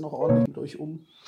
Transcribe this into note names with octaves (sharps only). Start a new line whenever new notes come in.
B4
B2 A#3 C#5